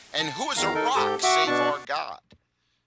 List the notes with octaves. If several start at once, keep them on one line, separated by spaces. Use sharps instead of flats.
A5
E2 D#3 F5 A#5
D#4 A4 A#4
G#2 G4 A4 G6
F#4 E5 F#5 C#6 D6
B2 D4 A5 C#6